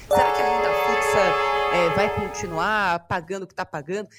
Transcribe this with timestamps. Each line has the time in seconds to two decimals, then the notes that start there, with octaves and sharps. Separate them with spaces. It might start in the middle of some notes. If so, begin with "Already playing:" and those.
0.11 G#4 A4 C#5 D5 F#5 A#5